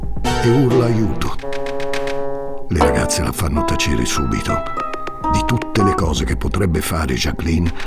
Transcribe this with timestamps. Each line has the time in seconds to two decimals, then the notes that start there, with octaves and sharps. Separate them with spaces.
0.24 B2 A4 A#4 F#5 G6
0.70 A#2 E3
1.43 C#3
2.81 A3 B3 D4
3.56 E4
4.17 E6
4.49 E5
4.77 D#5
5.24 D#4
5.79 F#4